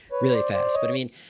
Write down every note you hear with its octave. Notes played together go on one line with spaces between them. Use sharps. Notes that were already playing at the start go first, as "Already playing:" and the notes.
B4 C#5
C5 D5
C5 D5
C#5 D#5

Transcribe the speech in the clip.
really fast. But I mean,